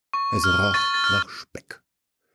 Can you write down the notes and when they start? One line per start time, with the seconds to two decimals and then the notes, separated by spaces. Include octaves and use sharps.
0.13 C#6
0.44 F6
0.74 C#6 A6
0.94 A6
1.04 F6